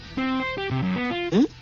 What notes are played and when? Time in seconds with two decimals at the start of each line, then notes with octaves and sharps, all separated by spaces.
0.18 C4
0.40 C5
0.58 G4
0.71 C3
0.83 F#2
0.96 B3
1.11 F4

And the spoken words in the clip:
El- ¿Mm?